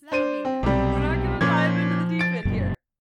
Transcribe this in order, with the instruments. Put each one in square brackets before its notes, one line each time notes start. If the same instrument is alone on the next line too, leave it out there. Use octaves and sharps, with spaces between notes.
[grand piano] D4 C5 D#7
C4
[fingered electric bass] B1 [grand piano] C3 G3
[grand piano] A#2 C#4 G#6 [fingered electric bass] F3
[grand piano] A6 D7
[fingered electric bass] F1 F#2 A#2